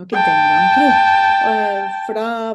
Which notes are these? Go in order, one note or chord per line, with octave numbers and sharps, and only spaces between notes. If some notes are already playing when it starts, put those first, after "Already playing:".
G5 A5